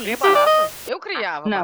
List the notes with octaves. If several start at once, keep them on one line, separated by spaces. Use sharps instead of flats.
G4
D5
D#5